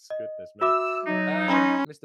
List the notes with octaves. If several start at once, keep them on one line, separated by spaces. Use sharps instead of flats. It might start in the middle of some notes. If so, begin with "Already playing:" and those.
D#5
F#4 E5 D6 E6
F#3 D#4
C#4 B5 C6